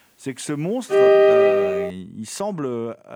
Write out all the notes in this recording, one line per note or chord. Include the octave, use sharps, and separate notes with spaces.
G4 D#5